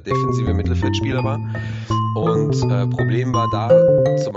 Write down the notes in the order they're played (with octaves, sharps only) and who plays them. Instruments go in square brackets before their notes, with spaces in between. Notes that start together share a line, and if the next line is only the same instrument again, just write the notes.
[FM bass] C3 [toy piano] G4
[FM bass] B2
[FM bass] F2 [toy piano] F5
[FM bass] F2
[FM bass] G2 [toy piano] E4
[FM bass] A2
B2
[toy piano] A5
[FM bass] A2
[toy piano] E5
[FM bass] A2 [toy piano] C6
[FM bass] E3 [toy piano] A4
[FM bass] D3
C3
[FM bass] B2 [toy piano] A5
[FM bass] B2 [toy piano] E5
[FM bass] A2 [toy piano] C6
[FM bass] A2
[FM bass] E3 [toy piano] C5
[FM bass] D3
C3
[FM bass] D3 [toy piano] F5